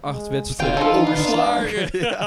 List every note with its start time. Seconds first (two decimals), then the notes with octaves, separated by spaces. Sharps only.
0.05 G#3
0.60 D1 D#4 F4 G5
0.77 F3 D4 A4
1.07 B3